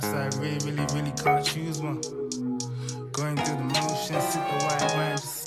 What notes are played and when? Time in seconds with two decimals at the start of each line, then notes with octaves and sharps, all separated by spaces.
0.03 G#2
0.78 D2
1.26 G#4 F#5
3.37 B3 F4 G#4 A#4 F#5
3.70 D#4 G#5 A#5
4.13 F3 E4 F#4 C5 D5 D#5 G5
4.43 C#5
4.81 D#3 G#3 B3 C#4 F#4 G#4 G#5 G#6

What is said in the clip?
so I really, really, really can't choose one. Going through the motions, sip the white wine, just